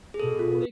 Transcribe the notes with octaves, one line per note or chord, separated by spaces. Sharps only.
G#4
B2 A4
F4